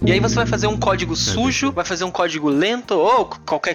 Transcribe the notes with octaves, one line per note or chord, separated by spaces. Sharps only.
B1 A#2 G#3